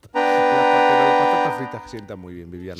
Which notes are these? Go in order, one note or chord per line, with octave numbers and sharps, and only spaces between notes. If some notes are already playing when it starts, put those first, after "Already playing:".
B3 D4 B4 G5 A#5